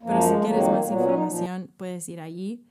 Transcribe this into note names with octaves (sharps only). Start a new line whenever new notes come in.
F#2 F3 A#3
G#3
F2 D#3 F#3 A#3
A#2 F#3 A#3
B3
C#4
D#4
A#2 F3